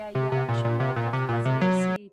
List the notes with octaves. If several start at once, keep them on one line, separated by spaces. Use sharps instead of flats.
C3
C3
A#2
A#2
C3
A#2
C3
A#2
C3
F#3